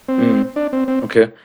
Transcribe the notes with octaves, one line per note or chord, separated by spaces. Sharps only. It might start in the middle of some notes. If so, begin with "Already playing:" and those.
C4
D4
C4
C4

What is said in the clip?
Hm, okay.